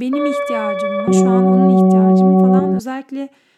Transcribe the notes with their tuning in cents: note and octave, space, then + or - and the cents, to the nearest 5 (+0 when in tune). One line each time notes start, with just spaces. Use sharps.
D5 -45
F#3 +25